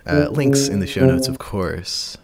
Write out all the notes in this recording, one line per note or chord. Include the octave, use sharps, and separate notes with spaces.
D3
C#3
C3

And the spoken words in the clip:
Uh, links in the show notes, of course.